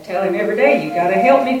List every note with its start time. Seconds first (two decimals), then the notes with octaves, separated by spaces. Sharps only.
0.24 F4
0.37 A4
0.51 A4
0.64 F5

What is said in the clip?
tell him every day, you got to help me